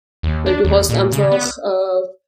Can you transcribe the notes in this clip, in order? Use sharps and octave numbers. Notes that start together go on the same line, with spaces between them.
D#2
D4
D#2
A#2
C#3
B3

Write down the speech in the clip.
weil du hast einfach äh,